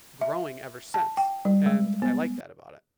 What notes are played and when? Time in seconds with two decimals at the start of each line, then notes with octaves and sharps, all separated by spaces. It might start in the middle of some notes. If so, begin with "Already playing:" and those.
0.21 E5
0.94 A5
1.17 G5
1.45 G3
1.66 G#3
2.02 B3